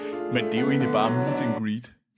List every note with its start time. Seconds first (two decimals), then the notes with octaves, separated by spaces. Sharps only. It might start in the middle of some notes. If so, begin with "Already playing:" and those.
Already playing: A3 D4 G#4
0.12 F4
0.35 A3
0.57 B3
0.80 D3
1.04 F#3
1.27 D4